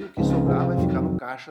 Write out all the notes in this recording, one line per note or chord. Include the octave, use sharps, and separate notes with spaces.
C#2 C#3 F3 C4 D#4
C3 F3 C4 F4 G#4
F2 D#3 F#3